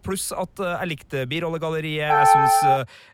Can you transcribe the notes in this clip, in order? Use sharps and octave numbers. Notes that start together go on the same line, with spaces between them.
A4 G5